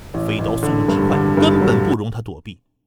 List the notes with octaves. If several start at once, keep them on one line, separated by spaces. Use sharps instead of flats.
A1
A1
D3
G2
D3
G2
F#3